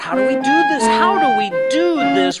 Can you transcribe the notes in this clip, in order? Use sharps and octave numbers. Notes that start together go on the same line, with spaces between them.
C4 C5
G#5
A3 A#5
G5
C5
C#4 F5